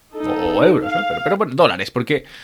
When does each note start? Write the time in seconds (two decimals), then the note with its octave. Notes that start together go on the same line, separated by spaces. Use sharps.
0.14 D#4 A4
0.85 F5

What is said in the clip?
O, euros, ¿no? Pero, pero dólares, porque,